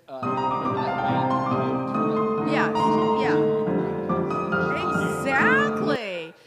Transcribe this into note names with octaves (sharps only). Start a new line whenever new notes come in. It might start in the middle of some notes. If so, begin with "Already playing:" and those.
C3 G3 C4 D#6
A#5
D6
C3 G3 C4 D6
A5
F5
G5
C3 G3 C4 A#5
C6
D6
C3 G3 C4 D#6
D3 A3 D#4 D#6
C6
D3 A3 D#4 D#6
D6
A#5
D3 A3 D#4 C6
C6
A#5
D3 A3 D#4
F2 D3 G3
F2 D3 G3 D6
D#6
F2 D3 G3 F6
D#6
D#6
F2 D3 G3 F6
F6
D3 A3 D#4 D#6
D6
D3